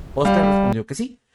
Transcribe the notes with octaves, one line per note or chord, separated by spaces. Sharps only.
G3 F5
G3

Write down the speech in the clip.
Oscar respondió que sí.